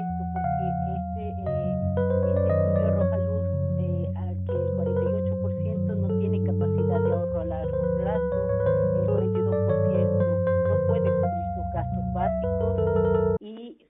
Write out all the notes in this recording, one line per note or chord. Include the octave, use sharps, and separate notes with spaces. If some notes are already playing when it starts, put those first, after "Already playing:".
Already playing: F3 F#5
E2
E2
F#5
C#3 F5
F3
E2
F#3
F#2
F#2
C#3 D#5
F#3
F#2
F#3 B4
C5
F#2
C#5
F#2 D5
D#3 D#5
F#3
D5
F#2
F3 C#5
F#2
F#2
C#3
F3
F#2
F#3
F#2
F#2
B4
C#3 C5
F#3
F#2 A#4
B4
F#3 C5
G2
G2
D#3
F#3
G2
F#3 A4
G2
G2
D3 A4
F#3 A#4
G2 A#4
B4
F3 C5
D2
D2
D3 B4
C5
F3 B4
D2
F#3 B4
G#2 C#5
G#2 C#5
B4
D#3 C5
F#3
G#2
G#4
F#3 A4
G2 A4
G2 D5
D#3 C#5
F#3
C5
G2
F3 C5
F#2
C5
F#2
C5
D3 B4
F3 A#4
F#2 C5
F#3 F5
C#2
C#2
B2
F#3
C#2
F5
F#3 E5
F#2 B4
F#2 A#4
D#3 A4
A#4
F#3 A4
A#4
A4